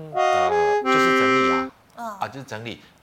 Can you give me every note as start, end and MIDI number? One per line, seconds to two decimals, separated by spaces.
0.15 0.47 66
0.15 0.47 75
0.15 0.47 77
0.49 0.78 68
0.84 1.63 60
0.84 1.63 67